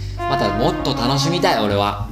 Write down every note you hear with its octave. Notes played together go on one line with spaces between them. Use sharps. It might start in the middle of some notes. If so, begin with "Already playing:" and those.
F4
D#4
C#4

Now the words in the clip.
またもっと楽しみたい、俺は。